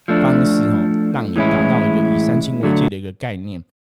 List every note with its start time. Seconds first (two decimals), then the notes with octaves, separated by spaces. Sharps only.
0.08 F3 A3 D4
1.36 A2 E3 G#3 C#4 E4
2.63 D3 F#3 A3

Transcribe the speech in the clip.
方式，哈，让你达到一个以三清为界的一个概念。